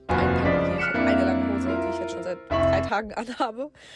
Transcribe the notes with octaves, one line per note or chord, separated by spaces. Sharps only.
F1 D#2 F3 F#4 B4 G#5
F#1 C#3 F3 D5 D#5 B6
F6 F#6 B6 C#7 E7
F2 A#3 D4 E4
E4 F4 A#4
F1 E4 E5 C#6 F#7